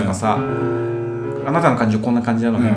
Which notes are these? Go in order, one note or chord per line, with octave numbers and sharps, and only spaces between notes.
C#3
C3
A#2
C3
C#3
C#3